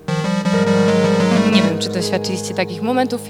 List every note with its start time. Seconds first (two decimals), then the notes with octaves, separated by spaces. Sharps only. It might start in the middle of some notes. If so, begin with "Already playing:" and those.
0.08 D#3 F3
0.24 F3 G3
0.45 F3 G3
0.67 F3 G3
0.88 F#3 G#3
1.04 F3 G3
1.20 F#3 G#3
1.31 A#3
1.36 G3 A3
1.53 G3 A3